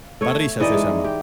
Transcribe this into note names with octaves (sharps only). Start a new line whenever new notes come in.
A3 C#5
E3 D#4 D5 D#5
G#3
G4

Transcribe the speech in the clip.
parrilla se llama.